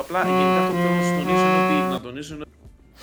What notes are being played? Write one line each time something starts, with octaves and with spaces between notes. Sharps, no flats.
F#3
F3
F#3